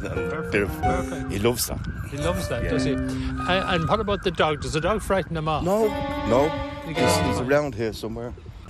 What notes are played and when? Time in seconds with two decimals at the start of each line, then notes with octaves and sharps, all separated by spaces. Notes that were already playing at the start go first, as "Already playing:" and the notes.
0.15 F3 A#4 G#5
0.65 F2 D#3
0.83 C4 G4 G#4 F#5
2.16 D5
2.70 C3
3.37 D#6
5.81 C#4 D4
6.95 F#2 D4 A4 B4 D#5 F5